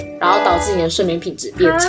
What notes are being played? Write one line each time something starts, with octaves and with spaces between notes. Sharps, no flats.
D4 G#4 B4